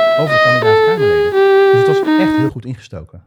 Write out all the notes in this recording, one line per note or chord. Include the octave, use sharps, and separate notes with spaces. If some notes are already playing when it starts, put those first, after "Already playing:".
Already playing: E5
D#5
A4
G#4
G4
D#4